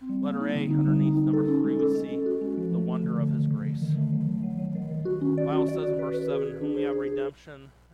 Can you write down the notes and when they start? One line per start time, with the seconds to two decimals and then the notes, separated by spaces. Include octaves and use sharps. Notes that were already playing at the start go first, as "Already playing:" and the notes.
Already playing: C4
0.09 G3
0.25 A#3
0.40 D#4
0.55 D3
0.71 D#4
0.86 G3
1.02 D#4
1.17 D#4
1.33 A4
1.48 C#4
1.64 G#3
1.79 A4
1.95 G#3
2.11 C#4
2.26 F#4
2.41 G#3
2.57 F3
2.72 A3
2.89 A3
3.04 D3
3.20 D3
3.35 D3
3.51 D3
3.67 D3
3.82 D#3
3.97 A3
4.12 F#3
4.28 D#3
4.43 F#3
4.59 F#3
4.75 D#3
4.91 D#3
5.05 F#4
5.21 C#4
5.37 D5
5.52 F#4
5.68 D5
5.83 F#4
5.99 B4
6.14 B4
6.30 G#4
6.45 G#4
6.61 D4
6.77 C5
6.93 G#4
7.08 G#4